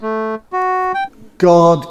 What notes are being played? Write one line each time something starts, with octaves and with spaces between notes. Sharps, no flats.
A3
F#4
G5